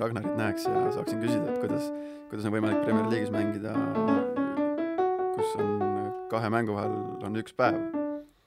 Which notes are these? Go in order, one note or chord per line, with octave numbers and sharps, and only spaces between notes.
D4
E4
F#4
F#4
G#4
E4
D4
B3
D4
E4
D4
A3
B3
E4
C#4
A3
C#4
B3
C#4
D4
E4
F#4
F#4
A4
G#4
F#4
F#4
E4
D4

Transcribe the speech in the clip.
Ragnarit näeks ja saaksin küsida, et kuidas, kuidas on võimalik Premier League'is mängida kus on kahe mängu vahel on üks päev.